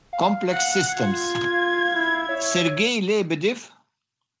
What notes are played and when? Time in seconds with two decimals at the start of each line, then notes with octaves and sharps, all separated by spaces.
0.13 F5
0.52 F#5
0.98 F4 G#6
1.94 E4
2.29 C#5 E5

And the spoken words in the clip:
Complex Systems. سيرجي ليبديف